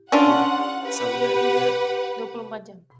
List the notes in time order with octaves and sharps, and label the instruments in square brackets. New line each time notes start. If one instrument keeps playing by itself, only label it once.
[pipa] C#4 D4 F4 [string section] F#5
[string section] G4 B4 F#5